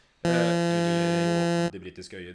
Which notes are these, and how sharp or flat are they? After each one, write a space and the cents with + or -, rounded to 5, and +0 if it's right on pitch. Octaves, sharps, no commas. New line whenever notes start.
F3 -40